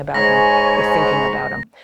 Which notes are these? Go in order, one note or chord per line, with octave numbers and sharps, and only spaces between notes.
G#2 C#5 G#5 A#5 B5 C#6 A#6